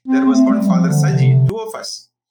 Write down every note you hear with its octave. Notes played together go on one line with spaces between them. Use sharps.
C4
C4
A3
G3
F3
D3
C3